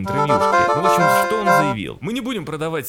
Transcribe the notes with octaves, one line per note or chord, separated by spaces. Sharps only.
G3
A4
G3 A4 D5
A4 D5
F4 C5 F5
A4 D5
F4
A4 D5
G3 C5 F5
F4
G3 C5 F5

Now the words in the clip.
интервьюшки. Ну, в общем, что он заявил? Мы не будем продавать